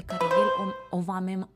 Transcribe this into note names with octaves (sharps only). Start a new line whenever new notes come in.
E5
B4
C5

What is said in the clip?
care el o, o va